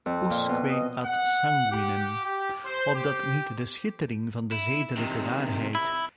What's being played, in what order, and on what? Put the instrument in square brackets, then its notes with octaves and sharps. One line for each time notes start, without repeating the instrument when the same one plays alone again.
[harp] F2
A#2
B2
D#5
[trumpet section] F#5
G4
G4
C5
G4
[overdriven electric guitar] E4
C3 D#3
[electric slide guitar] E4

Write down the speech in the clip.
usque ad sanguinem, opdat niet de schittering van de zedelijke waarheid